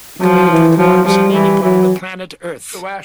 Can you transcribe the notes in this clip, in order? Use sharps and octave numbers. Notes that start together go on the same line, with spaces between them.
F3 F#3
E3
F3 F#3
F3 G3
E3
E3 F#3